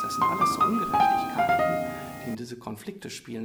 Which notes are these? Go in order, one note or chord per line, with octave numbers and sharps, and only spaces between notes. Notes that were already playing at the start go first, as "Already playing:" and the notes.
Already playing: D#6
C6
D6
D#6
G#5
G5
F5
F5
D#5